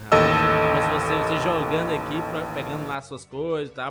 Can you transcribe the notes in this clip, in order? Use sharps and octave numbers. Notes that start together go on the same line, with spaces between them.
A1 D#2 A4 D#5 E6